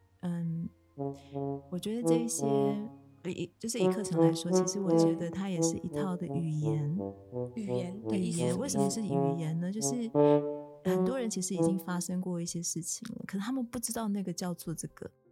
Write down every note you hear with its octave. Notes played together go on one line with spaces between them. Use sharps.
C#3
C#3
E3
C#3
F#3
E3
F#3
E3
E3
D3
C#3
A2
G2
B2
B2
A2
B2
C#3
C#3
C#3
D3
F#3
E3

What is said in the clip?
嗯，我觉得这些。以就是以课程来说，其实我觉得它也是一套的语言。语言，语言为什么是语言呢？就是很多人其实已经发生过一些事情了，可是他们不知道那个叫做这个